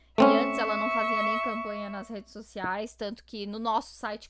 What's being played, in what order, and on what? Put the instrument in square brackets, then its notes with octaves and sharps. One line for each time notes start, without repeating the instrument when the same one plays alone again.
[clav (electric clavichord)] A3 C4 C#4 [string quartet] E5 C#6